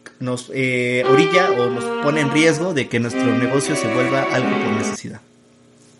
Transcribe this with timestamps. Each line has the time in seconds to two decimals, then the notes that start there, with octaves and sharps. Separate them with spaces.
1.02 G4
1.70 A#3
3.11 C4 G4 D#5
3.64 E4 F#4 C#5 D5
4.39 G#3 A3 B3 C#4 F#4 G4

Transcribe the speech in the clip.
nos eh, orilla o nos pone en riesgo de que nuestro negocio se vuelva algo por necesidad.